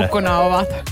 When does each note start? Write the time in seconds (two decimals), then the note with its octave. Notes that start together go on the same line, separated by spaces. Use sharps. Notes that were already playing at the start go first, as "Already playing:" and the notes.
Already playing: C#5
0.09 D#5
0.23 C#5
0.38 C#5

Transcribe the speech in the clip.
koukkuna ovat.